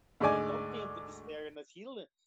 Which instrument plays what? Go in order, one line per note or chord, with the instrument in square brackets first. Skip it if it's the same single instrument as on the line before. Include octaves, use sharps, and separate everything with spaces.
[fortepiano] D2 G#2 G#3 D5 G#5